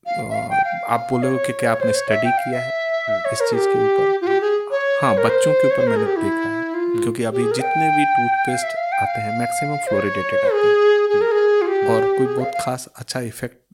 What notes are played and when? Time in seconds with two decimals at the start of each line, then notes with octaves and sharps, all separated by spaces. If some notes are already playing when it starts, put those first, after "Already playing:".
0.06 F5
0.30 E5
0.34 F5
0.50 G5
0.64 F5
1.22 C#5
1.71 C#5
1.81 C5
1.95 C#5
2.10 E5
2.24 G5
2.38 F5
2.53 E5
3.25 C#5
3.40 A#4
3.55 G4
4.21 F4
4.27 G4
4.41 G#4
4.71 C#5
5.17 A#4
5.29 C5
5.71 C#5
5.79 C5
5.87 A#4
5.96 G#4
6.06 G4
6.16 E4
6.74 F4
7.32 G4
7.42 G#4
7.51 A#4
7.61 G5
8.48 F5
8.63 E5
8.77 F5
8.92 G5
9.06 F5
9.87 C5
9.93 C#5
10.52 G#4
11.10 G#4
11.21 A#4
11.32 G#4
11.62 F4
11.67 G4
12.25 G#4
12.40 F5
12.54 F5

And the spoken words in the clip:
आप बोले हो कि क्या आपने स्टडी किया है हम्म। इस चीज़ के ऊपर? हाँ बच्चों के ऊपर मैंने देखा है। क्योंकि अभी जितने भी टूथपेस्ट आते हैं मैक्सिमम फ्लोरिडेटेड आते हैं। हम्म, और कोई बहुत खास अच्छा इफ़ेक्ट